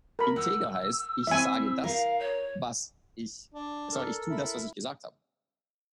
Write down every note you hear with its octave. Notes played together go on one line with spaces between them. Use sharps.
A#4 B5
F#5 E6
C4 E4 E5 G#5
A#4 F5
C#5
D4
A4 A#4
E4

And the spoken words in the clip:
Integer heißt, ich sage das, was ich, sorry, ich tue das, was ich gesagt habe.